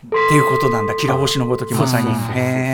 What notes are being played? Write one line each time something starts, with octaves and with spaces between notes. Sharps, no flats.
A4 C6 B6